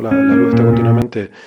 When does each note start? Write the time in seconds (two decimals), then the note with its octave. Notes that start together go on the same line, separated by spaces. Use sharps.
0.11 C#4
0.32 A#3
0.53 A#2
0.73 A#2